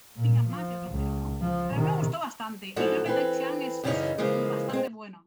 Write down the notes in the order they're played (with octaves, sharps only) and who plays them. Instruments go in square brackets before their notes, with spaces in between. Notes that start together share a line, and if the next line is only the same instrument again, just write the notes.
[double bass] A#2
F3
C#2
F3
C3 D#3
[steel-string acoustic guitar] G#2 E3 F3 F#4 A4
E3 C4 B4
F#2 C#3 E3 G3 C#4 D#4
C#3 E3 F3 G#3 A#3
G#3 C4